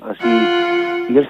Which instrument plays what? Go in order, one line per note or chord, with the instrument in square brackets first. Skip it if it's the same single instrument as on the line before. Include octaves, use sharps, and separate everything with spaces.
[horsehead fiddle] F4 F#5